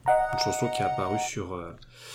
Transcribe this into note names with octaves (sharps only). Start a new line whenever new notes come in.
D#5 F#5 A#5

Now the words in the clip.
une chanson qui est apparue sur euh,